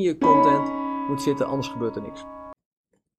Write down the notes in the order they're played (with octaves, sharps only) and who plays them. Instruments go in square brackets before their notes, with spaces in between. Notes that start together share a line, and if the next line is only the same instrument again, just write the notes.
[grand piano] C#4 D#4 B5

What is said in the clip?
je content moet zitten, anders gebeurt er niks.